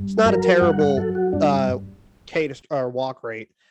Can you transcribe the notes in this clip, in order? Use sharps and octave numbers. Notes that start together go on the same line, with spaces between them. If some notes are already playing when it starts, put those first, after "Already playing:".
Already playing: G2
F#3 A#4
G2 F#5
F#5
F#3 A4
F#4
G2 D4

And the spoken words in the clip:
It's not a terrible uh K to or walk rate.